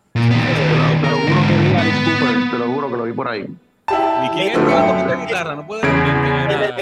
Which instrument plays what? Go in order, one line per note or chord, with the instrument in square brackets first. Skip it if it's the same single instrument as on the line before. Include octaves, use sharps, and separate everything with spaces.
[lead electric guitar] A#2
D#3 B3
A#4
G#2 D3
B3
[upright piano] E4 G4 A5
D3 F3 A3 B3
F#2 E5 G5 C#7
[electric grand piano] E2 C#3 G#6 D7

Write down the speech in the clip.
Sí, Te lo, juro que vi a Alice Cooper, te lo juro que lo vi por ahí. ¿Y quién Pero estaba no tocando sé. guitarra? No puede ver bien quién el de era.